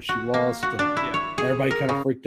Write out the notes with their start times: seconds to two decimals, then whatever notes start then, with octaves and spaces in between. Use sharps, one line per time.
0.09 F#4
0.34 A#3
0.63 F#4
0.79 D4
0.97 E4
1.14 C#5
1.38 G#4
1.71 A#4
1.89 C#3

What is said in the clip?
she lost and Yeah. everybody kind of freaked